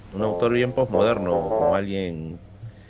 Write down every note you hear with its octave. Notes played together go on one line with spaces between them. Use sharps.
F2
F2
G2
A2
D3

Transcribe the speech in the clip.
un autor bien postmoderno, como alguien